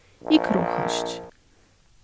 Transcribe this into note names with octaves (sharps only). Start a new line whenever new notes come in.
A#1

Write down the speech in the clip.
i kruchość.